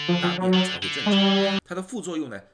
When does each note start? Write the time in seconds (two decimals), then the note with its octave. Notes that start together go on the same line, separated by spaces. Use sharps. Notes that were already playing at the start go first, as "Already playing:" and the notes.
Already playing: D3
0.08 F3
0.23 F3
0.38 F#3
0.53 D#3
0.63 D3
0.83 D3
1.06 G#3
1.12 E3 G3